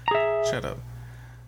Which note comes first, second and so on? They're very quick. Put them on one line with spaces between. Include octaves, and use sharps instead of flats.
A#5 G#4 E5